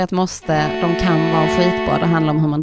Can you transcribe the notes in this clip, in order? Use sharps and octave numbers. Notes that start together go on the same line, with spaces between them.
A3 F#4